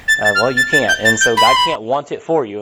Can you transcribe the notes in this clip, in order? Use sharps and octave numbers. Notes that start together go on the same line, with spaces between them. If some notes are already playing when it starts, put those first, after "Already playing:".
A6
A6
F6
A6
A6
G6
A6
G6
B5
C6
B5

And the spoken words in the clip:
Uh, well, you can't. And so God can't want it for you.